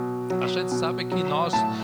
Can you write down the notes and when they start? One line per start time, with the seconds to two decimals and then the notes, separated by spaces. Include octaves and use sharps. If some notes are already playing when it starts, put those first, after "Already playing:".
Already playing: B2 F#3
0.30 F#3
0.72 B2
1.12 F#3
1.53 A2 A5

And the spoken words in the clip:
A gente sabe que nós